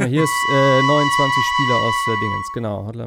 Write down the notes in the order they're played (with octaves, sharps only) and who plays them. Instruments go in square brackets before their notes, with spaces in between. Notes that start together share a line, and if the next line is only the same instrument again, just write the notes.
[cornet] B5 [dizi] C#6